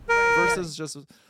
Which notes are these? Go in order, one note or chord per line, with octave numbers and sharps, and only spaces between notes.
A#4